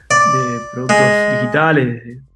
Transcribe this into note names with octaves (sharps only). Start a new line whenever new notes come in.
D5
G#3